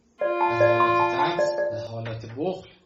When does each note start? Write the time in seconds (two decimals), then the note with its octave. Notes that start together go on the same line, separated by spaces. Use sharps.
0.21 F4 D5
0.41 A5
0.61 D5
0.80 C6
1.00 A5
1.19 A5
1.39 D5
1.58 D5